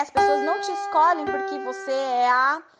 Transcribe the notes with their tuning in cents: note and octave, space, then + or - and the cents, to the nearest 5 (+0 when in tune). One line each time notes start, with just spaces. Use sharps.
G4 +40
G4 -20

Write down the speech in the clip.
As pessoas não te escolhem porque você é a